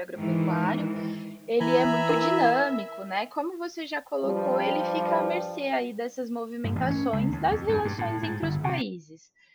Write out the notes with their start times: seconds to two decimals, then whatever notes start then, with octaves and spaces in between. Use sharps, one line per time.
0.14 G#2 D#3 E3
1.60 E3 E5 G#5 A#5 B5
2.09 A#4
4.24 G2 F3 G3
6.64 G2
6.76 A1
6.90 C#4
7.13 C#2
7.32 D#2
7.51 F2
7.69 G2
7.85 G2
7.98 A2
8.23 G#2
8.42 G1
8.64 C3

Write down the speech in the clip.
agropecuário, ele é muito dinâmico, né? Como você já colocou, ele fica à mercê aí dessas movimentações das relações entre os países.